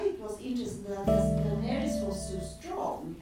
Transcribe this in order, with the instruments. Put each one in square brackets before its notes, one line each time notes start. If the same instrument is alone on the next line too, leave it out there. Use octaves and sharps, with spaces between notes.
[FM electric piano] C2 D#3 G3 A3 D5 E5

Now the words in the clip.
it was interesting that Daenerys was so strong